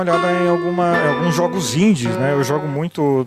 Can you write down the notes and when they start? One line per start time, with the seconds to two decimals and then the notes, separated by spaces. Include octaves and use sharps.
0.10 F4 C#6
0.92 B3 A4 D6 A6
2.05 F#3